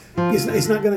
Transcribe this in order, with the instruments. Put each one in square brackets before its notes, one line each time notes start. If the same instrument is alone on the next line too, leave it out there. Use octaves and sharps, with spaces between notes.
[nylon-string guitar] F3 [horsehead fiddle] F4
[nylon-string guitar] D3
D3
D3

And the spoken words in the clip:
It's, it's not gonna.